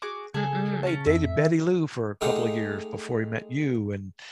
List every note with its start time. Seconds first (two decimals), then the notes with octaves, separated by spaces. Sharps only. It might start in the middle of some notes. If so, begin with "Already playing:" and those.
0.02 F#4 G#4 D6
0.34 C#3 G#4 A4 G#5
0.83 C#4 A5
1.06 F2 E5
1.36 D#3
2.21 G#3 A3 D#4 G4 F5 F#5